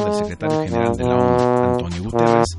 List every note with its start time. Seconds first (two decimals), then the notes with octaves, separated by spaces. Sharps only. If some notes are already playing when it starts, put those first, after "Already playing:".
Already playing: G#3
0.42 D#3
0.71 A#2
0.99 B2
2.14 A#2